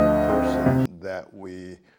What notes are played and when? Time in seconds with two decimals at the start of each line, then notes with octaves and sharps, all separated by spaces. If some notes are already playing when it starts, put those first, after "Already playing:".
Already playing: D2 D3 F3 D#5
0.29 C4
0.66 C3